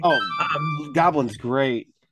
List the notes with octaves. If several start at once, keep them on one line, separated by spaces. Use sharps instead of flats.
G6
E6
D6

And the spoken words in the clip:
Oh, Um, Goblin's great.